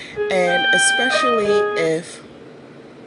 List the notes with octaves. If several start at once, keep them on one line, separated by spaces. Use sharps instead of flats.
G#4
G5
D#5
G#4